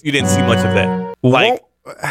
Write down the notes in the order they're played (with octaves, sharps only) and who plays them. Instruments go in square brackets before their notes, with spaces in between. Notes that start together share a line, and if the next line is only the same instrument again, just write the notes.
[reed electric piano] G2 B2 [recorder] F#3 [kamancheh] B3 F#6
[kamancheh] A#4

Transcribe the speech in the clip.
You didn't see much of that. Like